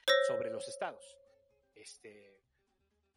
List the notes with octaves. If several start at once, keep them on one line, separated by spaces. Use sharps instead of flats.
C5 C#5 E6 A#6